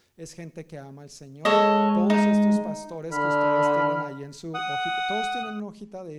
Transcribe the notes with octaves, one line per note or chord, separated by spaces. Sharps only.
G#3 A4 C#5 D#5
D#4
D3 B5 F6
F#5 D#6